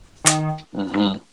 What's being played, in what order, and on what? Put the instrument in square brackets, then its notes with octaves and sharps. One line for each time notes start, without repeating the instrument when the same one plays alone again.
[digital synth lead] D#3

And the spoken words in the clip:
Mhm.